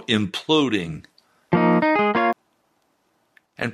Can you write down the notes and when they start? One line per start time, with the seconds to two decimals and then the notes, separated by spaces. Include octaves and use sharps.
1.53 F3 A#3 D#4
1.82 D#4
1.95 G#3 G#4
2.15 A#3 F4 C#5 F5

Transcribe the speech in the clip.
imploding. And